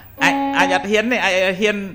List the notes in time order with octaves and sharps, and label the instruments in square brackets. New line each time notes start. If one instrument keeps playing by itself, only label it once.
[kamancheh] C#4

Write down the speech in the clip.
អាចអាចអត់ហ៊ានទេអាចហ៊ាន